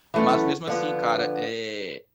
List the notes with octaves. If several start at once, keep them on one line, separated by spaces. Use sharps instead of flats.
E3 F#3 A3 B3 C#4
D3 F3 B3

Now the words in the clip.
Mas mesmo assim, cara, é...